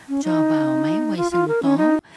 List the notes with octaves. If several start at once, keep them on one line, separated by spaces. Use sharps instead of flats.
C#4
D#4
F4
F4
A#4
C#4
D#4